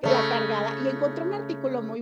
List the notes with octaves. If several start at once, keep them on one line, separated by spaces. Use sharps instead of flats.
C#3 A3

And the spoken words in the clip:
la cargada y encontré un artículo muy